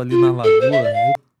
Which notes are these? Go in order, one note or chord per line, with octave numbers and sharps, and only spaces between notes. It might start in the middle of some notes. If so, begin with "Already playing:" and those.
F4
A4
C5
E5
D5
F5